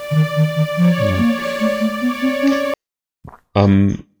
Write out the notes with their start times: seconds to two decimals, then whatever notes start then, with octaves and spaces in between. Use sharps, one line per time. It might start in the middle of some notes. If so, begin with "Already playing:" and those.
Already playing: D5
0.11 D3
0.15 D#3
0.36 D#3
0.56 D#3
0.76 F3 C#5
1.18 A#3
1.60 A3 D5
1.80 A3
2.01 B3 C#5
2.22 C4
2.42 C#4